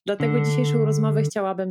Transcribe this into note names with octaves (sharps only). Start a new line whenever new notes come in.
D3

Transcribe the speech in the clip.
Dlatego dzisiejszą rozmowę chciałabym